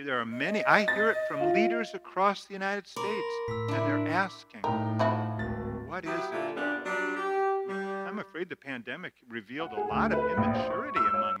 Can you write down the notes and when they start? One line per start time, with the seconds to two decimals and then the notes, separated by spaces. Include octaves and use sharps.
0.33 D#5
0.88 A6
1.40 F4
2.96 A#4 B5 C6 D6
3.48 A2 E6 B6
3.68 D4 E4
4.64 A2 D#4 A#4 G5
4.99 F3 E4 F#4
5.37 D1 G#1 A6
6.06 F#3 B3 E4 G4
6.32 A#2 D3 E4 F4
6.56 F#2 A#2 G3 B3 D4
6.86 F#3 G3 D4
7.17 G4
7.69 G3
9.60 F#5
9.77 G#4
9.91 D2
10.13 B4
10.37 A#1
10.54 C5
10.70 C#6
10.96 E6
11.14 C#5